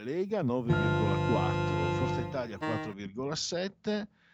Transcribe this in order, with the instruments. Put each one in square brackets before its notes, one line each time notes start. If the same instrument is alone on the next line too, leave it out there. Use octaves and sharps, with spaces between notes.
[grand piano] G1 F6 [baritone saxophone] F3
[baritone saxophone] D#3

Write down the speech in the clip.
Lega 9,4, Forza Italia 4,7,